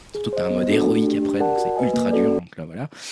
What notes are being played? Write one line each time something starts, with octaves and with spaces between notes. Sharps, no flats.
G#4
C5 D#5
B3
D4 F#4 A4
A3
D4 G4
G4
A#4 D5 F#5 A5
F#4
B4 D#5 G#5
A#3
C#4 F#4 A4 D5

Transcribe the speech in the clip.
Surtout que tu as un mode héroïque après, donc c'est ultra dur. Donc là, voilà.